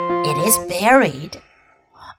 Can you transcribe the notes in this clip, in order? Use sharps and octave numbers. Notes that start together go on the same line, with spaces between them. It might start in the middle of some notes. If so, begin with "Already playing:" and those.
Already playing: F3 C6
F4
F3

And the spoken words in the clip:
It is buried.